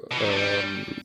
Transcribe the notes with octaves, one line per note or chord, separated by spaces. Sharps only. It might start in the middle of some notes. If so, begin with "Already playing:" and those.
B2
E3
D#3
D3
G3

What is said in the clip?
эм,